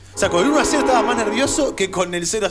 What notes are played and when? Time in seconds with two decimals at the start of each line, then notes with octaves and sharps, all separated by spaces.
0.18 C4 C#4 E4 G4 G#4 A#4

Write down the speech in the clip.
O sea, con el 1 a 0 estaba más nervioso que con el 0 a